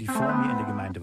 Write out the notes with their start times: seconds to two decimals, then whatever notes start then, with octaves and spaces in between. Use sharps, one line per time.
0.08 C4
0.15 A3
0.22 C4
0.29 B3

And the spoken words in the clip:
die vor mir in der Gemeinde